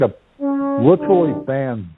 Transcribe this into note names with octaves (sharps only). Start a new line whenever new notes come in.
C#4
C2 C3 D#3 F#3 D4